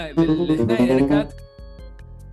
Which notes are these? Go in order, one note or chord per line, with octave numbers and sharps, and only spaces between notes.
E3
D#3
F3
D#3
A#2
A#2
B2
C3
C#3
D3